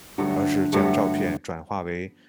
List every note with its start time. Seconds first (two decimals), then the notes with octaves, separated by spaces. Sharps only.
0.18 G2 D3 F#3 A3
0.73 G2 F#3 A3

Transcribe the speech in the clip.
而是将照片转化为